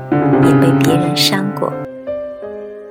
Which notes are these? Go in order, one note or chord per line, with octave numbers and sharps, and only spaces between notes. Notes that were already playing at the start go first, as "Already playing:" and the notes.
Already playing: C3
D3
C#3
C3
C#3
D3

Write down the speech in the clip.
也被别人伤过。